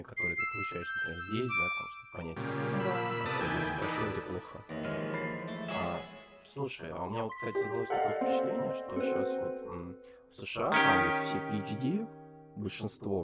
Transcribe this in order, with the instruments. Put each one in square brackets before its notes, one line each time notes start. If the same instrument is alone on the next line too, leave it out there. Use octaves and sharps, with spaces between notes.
[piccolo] C7
E6
G6
E6
D6
[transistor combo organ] A#2 C#3 G3
A#2 B5 E6
C3 A4 B4 D5 A5 D#6
D#2 E3 G5 G#5
D#4 A4 B4 D5
[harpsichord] D#2 [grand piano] B4 C#5 E5
[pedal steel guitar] E3 F3 G#3 [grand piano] C#5 F6
[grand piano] B5 A6 C7
[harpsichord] A3
[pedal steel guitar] G#3 B3 E5 [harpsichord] F#4 G#4 C#5
[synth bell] C6 B6
[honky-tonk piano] G4
[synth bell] A4 D5 D#5 [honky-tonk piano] F5 F#5
[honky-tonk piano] C4
[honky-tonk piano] C4 F#4 [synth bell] A4 B4
[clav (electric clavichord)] D#3 C#4 G4